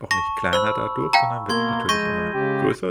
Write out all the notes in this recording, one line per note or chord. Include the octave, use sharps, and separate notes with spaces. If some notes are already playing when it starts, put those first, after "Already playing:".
A5 C#6 A#6
C5 B5 E6
F5 G5 A#5
B2 A#3 C6 G#6 G7
F3 G#3 C#6 G6 A#6 D#7
C#3 G#3 G4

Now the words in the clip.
auch nicht kleiner dadurch, sondern wird natürlich immer größer.